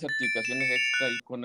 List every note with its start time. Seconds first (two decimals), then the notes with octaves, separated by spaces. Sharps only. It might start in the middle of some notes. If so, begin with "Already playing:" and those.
0.09 A6
0.23 D7
0.45 E7
0.61 C#7
0.76 F7
0.94 F#6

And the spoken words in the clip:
certificaciones extra ahí con